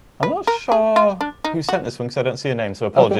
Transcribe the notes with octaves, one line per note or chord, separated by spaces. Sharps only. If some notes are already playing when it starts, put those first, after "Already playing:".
B4
A#4
G#4
F4
D4
D#4
F#4